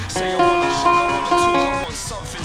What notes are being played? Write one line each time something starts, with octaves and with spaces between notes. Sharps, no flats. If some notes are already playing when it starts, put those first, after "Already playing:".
F#3
F4
C#3
F4
C#3
F4
C#4